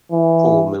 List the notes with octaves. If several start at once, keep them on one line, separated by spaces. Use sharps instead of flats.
E3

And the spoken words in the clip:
på med,